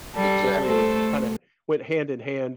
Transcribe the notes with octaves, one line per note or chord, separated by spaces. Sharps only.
G3 A4
A3 A4 C5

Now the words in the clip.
exactly. Definitely, it was kind of went hand in hand.